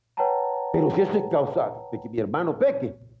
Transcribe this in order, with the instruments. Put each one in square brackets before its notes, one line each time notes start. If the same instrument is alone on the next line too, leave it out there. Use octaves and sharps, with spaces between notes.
[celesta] B4 C#5 F#5 G5 A5 A#5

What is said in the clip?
Pero si eso es causa de que mi hermano peque,